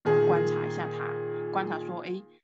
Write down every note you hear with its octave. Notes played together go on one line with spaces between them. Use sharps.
A#2 D#3 G#4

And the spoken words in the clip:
观察一下他，观察说，哎，